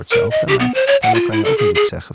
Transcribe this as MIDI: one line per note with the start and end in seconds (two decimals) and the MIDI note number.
0.11 0.27 70
0.31 0.42 75
0.48 0.55 67
0.60 0.72 59
0.74 0.87 72
0.87 0.97 73
1.03 1.12 78
1.15 1.30 65
1.32 1.42 64
1.45 1.57 69
1.58 1.70 68
1.75 1.85 68